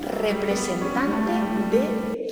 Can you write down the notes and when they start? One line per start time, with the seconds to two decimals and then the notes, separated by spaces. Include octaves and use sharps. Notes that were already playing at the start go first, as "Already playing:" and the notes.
Already playing: G3
0.10 F#3
0.30 G3
0.50 B3
0.81 C#4
1.06 G3
1.11 A3
1.26 G3
1.41 G3
1.56 G3
1.71 G3